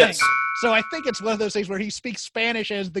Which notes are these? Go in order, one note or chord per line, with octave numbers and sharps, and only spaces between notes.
C#6 E6 F#6 C#7 D7